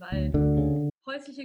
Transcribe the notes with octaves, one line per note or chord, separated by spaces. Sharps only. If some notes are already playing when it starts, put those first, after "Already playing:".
D2
D2 D3
C#3